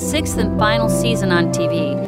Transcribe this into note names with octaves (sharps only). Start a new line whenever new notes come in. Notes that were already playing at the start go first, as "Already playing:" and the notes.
Already playing: F#2 F#3 C4 E4 B4
F#2
F#3 C4 E4
C3 D5
F#3 C4 E4
C3
F#3 C4 E4
B2 D5
F#3 C4 E4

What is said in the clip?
sixth and final season on TV,